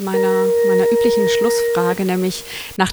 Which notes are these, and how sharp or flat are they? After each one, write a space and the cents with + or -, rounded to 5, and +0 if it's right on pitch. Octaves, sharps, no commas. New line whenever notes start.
A#4 +10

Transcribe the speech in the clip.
meiner, meiner üblichen Schlussfrage, nämlich nach